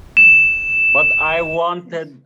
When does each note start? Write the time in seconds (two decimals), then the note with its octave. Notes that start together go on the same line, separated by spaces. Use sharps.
0.17 E7